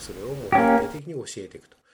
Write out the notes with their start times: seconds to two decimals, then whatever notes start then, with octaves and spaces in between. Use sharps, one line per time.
0.52 G4
0.55 C#4
0.58 A#3